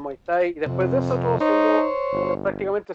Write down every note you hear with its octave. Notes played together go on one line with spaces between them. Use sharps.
F2 C3
D#4 C5 C#5
G1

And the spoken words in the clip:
Muay Thai, y después de eso todo se dio eh, prácticamente